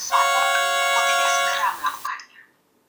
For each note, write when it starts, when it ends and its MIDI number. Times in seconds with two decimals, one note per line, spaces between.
0.12 1.65 73
0.12 1.65 77
0.12 1.65 78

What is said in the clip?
sesuatu, aku tidak segera melakukannya.